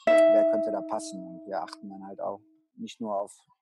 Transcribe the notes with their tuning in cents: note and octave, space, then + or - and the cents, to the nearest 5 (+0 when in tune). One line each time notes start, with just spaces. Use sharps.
D#4 +30 E5 +0